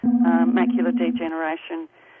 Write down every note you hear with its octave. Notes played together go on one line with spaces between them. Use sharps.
A#3 B3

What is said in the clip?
uh, macular degeneration